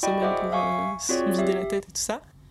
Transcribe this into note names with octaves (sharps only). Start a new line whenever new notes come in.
E4 F#4 D5 D#5 G5 B5
G#4 C5 D#5 E5 F#5 D6
E5 F5 G#5 C#6
C4 F4 F#4 G#4 C#5 D5
G4 E5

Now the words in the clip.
semaine pour euh, se vider la tête et tout ça.